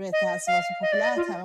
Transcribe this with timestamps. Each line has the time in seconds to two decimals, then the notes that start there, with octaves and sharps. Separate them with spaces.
0.12 D#5
0.47 F5
0.82 D#5
0.92 D5
1.04 D#5
1.16 F4